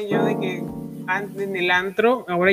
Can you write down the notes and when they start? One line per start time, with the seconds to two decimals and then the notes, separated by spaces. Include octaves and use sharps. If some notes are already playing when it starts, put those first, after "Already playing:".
0.11 D#3 F#3 A3 A#3 C#4